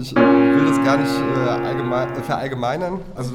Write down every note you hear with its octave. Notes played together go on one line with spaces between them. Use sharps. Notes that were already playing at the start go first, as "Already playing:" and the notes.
A#2 C#4